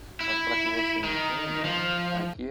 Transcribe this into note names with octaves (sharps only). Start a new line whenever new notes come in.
E4
D#3
F3